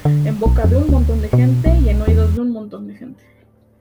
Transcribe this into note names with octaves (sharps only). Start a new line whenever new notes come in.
D3
B1
F2
D2
B2
B1
E2